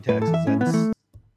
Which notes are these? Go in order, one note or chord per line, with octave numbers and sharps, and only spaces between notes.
A2 B4
A4
E3
E5
A2 C#4
B3
E3
A3